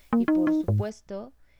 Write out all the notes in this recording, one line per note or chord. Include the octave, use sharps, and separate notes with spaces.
A#3
D#4
D#4
G#2